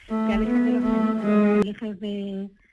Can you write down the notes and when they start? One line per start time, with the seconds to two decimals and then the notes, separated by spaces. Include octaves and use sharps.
0.10 A3
0.47 B3
0.84 A3
1.20 G#3